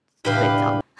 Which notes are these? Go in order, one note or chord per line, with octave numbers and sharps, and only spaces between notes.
E1 A2 C#3 D4 G4 B4 F5